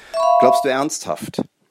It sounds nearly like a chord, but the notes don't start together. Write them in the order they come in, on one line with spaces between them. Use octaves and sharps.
E5 C#6 B5 F5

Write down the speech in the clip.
Glaubst du ernsthaft,